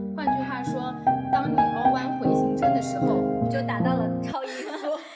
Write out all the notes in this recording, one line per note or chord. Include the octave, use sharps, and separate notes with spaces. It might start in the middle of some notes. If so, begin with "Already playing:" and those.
Already playing: G3 A#3
C3 G#5
D#3 A#3
C3 G5
G5
D#3 A#3
G#5
C3 G5
D#3 G#3 C4
C3 F5
D#3 G#3 C4
A#2
F3
C4